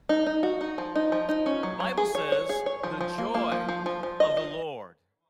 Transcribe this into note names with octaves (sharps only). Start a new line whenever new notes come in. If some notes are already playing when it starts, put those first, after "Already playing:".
D#4
D#4
F#4
D#4
F3
D#4
F3
D#4
C#4
F#3
F#3
G#4
C#5
C#5
G#4
C#5
F3
F3
A#3
A#3
F3
F3
F3
F3
D#5
D#5